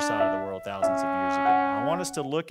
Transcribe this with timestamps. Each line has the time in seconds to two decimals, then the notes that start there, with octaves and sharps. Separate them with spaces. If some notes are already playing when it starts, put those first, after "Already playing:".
Already playing: D4
0.20 E5
0.82 C#4 E5
1.45 F#5